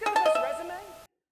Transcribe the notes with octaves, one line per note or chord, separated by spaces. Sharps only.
G#4
A5
D#5
E5